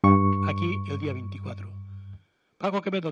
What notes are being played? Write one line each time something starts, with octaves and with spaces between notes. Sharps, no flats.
G2 C#6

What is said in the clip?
aquí el día 24. Paco Quevedo,